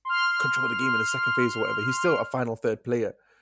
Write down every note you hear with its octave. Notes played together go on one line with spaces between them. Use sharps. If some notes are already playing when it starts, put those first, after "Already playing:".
C6 F6